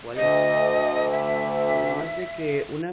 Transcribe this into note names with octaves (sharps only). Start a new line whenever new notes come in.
D2 D#5
E5